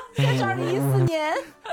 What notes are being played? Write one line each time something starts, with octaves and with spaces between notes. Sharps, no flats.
C#3
C3
A#2
C3
C#3
C3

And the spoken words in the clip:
现在是二零一四年。